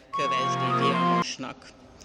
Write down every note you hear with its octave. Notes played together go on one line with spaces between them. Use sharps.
C3 F3 A#3 C#6
D#6
C#6
C6